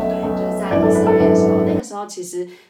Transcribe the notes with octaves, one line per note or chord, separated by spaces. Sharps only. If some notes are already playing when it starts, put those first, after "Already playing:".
Already playing: B1 B2 A3 C#4 E5
B1 B2 A3 C#4
G#1 F#2 E3 B3 D4 D5
A4
B4
A4
G#1 F#2 E3 B3 D4